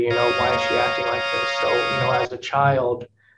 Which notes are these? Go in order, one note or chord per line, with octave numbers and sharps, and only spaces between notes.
C#5 F5 A#5 D#6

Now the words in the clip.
You know, why is she acting like this? So, you know, as a child